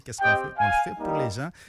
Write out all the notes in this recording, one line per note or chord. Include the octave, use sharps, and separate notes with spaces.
C4 G4 D#5 G5
F5 G#5
G3 A#3 D#4